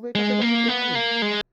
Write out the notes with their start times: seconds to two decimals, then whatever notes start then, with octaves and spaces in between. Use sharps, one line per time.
0.15 G#3
0.41 A#3
0.68 B3
0.95 A#3
1.22 G#3